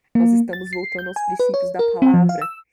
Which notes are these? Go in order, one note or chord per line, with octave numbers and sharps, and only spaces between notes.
A#3
A6
C7
G6
G#5
B4
C#5
A#4
C4
F3
F5
E6